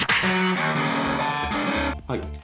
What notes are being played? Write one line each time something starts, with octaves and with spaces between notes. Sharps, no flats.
F#3
D#2
D#2 C#3
F#5 A5
G#3 D4
C#4 D#4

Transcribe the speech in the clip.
はい。